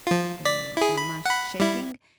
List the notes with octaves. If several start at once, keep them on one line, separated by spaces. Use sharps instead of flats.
F3 F4
D5 B6
E4 G#4
B5
F#5 B5
G3 E4